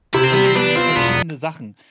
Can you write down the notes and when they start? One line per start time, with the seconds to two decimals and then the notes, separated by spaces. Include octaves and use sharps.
0.14 C3 E4
0.24 C4
0.34 G3 B3
0.44 C4
0.55 B3 D4
0.75 C4 F4
0.95 E1 B3